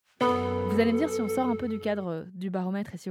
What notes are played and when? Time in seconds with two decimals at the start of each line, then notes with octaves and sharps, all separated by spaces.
0.21 F#2 B3 A4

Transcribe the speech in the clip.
Vous allez me dire si on sort un peu du cadre du baromètre et si